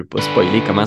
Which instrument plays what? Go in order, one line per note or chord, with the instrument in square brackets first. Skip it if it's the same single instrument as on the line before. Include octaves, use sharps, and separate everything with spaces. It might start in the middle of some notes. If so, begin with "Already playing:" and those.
[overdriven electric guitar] D3 B4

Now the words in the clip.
veux pas spoiler comment